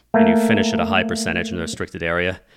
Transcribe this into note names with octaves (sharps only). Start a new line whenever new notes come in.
A3 A#3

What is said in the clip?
and you finish at a high percentage in the restricted area,